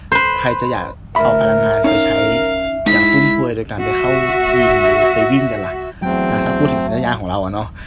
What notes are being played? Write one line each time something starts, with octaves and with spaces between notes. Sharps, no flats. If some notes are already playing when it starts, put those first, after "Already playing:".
B4 C5
D2 A2 A#4 E5 B5
C#4 D#4 A#4 F5
G#3 D#4 E4 B6
F#4 E5
E2 F#3 A3 C4 G5